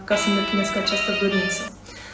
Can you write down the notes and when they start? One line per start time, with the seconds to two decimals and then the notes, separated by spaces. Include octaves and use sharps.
0.11 E4
0.87 D#5 F6
1.31 D5 A6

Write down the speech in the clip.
ca să îndeplinesc această dorință.